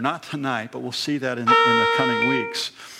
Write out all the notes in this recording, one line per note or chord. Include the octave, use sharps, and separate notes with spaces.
A#4 E6
D7